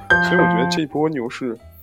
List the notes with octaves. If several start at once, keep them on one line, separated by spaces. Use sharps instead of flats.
F3 G6
F3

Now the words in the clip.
所以我觉得这一波牛市，